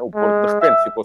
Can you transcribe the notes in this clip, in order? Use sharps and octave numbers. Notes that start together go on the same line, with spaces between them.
G#3
E5